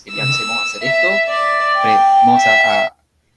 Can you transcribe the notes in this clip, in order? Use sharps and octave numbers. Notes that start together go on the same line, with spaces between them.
E6
E5
D5
G5
E5